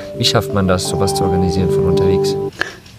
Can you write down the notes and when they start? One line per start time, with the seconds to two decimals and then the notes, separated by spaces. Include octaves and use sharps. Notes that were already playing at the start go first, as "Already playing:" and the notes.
Already playing: G2 D5
0.14 D3 G3
0.49 G2 E5
0.67 E5
0.85 D3 G3 G5
1.03 G5
1.20 G2
1.57 D3 G3
1.93 G2
2.29 D3 G3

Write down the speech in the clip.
Wie schafft man das, sowas zu organisieren von unterwegs?